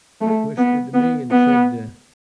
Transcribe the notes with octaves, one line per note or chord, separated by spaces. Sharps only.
A3
B3
B3
B3